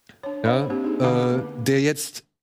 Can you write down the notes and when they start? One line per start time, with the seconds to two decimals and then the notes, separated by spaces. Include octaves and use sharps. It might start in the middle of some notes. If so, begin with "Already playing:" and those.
0.23 D4 C#5
0.45 C5 D#5 F5 B5
0.70 A#3 C4 D4 G4
0.84 D#4 G#4
1.04 D3 B3 B4 F5 B5 D6
1.32 A#3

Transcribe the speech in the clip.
Ja, äh, der jetzt,